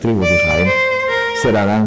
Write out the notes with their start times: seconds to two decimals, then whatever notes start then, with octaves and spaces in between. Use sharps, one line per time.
0.23 D5
0.66 C5
1.09 A#4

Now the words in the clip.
tribus de Israel. Será Dan